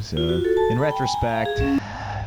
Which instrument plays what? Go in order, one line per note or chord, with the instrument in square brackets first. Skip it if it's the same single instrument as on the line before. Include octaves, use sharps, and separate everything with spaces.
[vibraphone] F4
F#4
A4
A5
B5
G5
G#5
A#5
F5
G#4
C#4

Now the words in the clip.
So in retrospect.